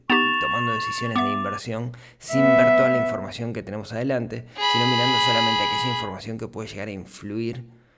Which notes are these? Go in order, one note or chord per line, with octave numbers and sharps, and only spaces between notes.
B3 D#4 G4 C#6 A6 E7 F7
B3 E5 D6
B3 E5
G#4 B5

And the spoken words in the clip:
tomando decisiones de inversión sin ver toda la información que tenemos adelante, sino mirando solamente aquella información que puede llegar a influir